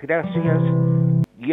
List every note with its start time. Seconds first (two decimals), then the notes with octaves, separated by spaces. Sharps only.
0.23 G3
0.34 E3
0.45 C3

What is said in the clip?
gracias. Y